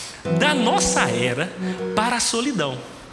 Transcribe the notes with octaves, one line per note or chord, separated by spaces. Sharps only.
E3 F#3 B3 C4
F#3
F#3 A#4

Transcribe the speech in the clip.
da nossa era para a solidão.